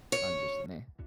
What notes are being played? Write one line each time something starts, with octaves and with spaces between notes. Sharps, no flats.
C#5